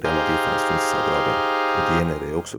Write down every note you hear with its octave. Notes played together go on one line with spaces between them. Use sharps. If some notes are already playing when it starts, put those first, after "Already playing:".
D#4 G4 G#4 C5 F5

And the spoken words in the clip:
Real Madrid-fans finns i Saudiarabien. Och det genererar ju också